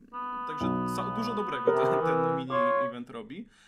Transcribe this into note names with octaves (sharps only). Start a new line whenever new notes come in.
B3
B1
C3 A#4
E3
F4 C#5 D6